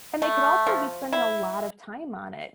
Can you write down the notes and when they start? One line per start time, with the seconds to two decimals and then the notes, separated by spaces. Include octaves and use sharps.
0.22 A3
0.67 F3
1.13 E4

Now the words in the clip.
And they could also be spending a lot of time on it.